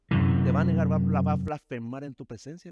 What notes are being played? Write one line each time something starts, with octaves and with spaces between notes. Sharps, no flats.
F#2 C3 E3